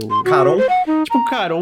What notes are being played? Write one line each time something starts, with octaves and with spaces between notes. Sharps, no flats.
C6
F#4
C5
F#5
D#4
A#5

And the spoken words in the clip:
O, Caron? tipo o Caron.